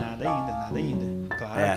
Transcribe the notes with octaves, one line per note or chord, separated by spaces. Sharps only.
D#5 F5 G#5 A5 C#6 D6
D2
F#2
A6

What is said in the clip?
Nada ainda, nada ainda. Claro É.